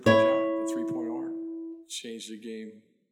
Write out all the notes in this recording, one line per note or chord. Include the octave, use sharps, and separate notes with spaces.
E4 C#5